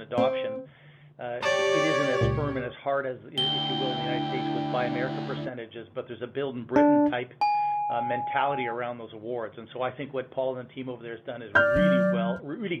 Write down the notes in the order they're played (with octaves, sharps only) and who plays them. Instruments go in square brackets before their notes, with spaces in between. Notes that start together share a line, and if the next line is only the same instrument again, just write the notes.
[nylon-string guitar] C4
[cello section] G4 C#5 [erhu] D5 [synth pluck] A5
[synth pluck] C#2 A#2
[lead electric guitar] D2 [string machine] D4 E4 [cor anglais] G5 [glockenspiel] G7
[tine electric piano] D4
[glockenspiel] G#5
[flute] D5 [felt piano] F6 G6
[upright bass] D#3 F#3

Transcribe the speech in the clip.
adoption. Uh, it isn't as firm and as hard as, if you will, in the United States with Buy America percentages, but there's a Build in Britain type uh, mentality around those awards. And so I think what Paul and the team over there has done is really well, really